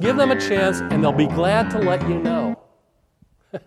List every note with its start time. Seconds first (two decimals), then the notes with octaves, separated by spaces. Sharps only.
0.04 G#2
0.20 G2
0.56 F2
0.90 C#2
1.04 D1
1.29 E2
1.60 F#2
1.81 C#3
2.01 E2
2.25 A#3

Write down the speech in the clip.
give them a chance, and they'll be glad to let you know.